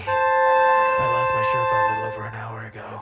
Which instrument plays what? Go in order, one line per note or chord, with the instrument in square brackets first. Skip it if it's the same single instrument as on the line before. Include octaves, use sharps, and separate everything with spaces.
[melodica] C5 A5